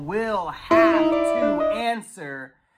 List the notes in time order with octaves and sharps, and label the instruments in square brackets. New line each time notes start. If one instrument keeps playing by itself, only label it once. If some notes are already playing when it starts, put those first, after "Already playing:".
[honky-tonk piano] E4
[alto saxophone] D#4
D5
D4
D#5